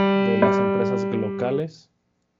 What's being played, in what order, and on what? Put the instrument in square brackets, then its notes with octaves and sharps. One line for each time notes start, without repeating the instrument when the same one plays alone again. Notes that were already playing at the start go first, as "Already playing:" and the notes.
Already playing: [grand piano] G3
G3